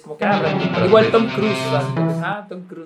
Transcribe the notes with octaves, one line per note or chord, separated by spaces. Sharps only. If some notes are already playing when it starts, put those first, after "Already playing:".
G#3
D#3 G3
C#3 G3
F#3
C3 F3
A#2 F3
B2 F#3
C3
C3
C3
C3
E3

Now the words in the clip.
como que, ah, Brad Pitt. Brad Igual Pitt. Tom Cruise, o sea, siento que es, ah, Tom Cruise.